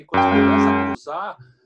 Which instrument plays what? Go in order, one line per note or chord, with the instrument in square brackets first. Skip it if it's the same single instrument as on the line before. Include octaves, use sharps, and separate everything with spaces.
[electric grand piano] F#2 G5
[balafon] G#3 C#4 G#4